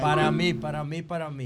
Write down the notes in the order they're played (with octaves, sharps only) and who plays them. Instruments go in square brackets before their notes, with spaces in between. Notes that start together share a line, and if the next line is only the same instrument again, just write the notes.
[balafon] F#4
F4
A3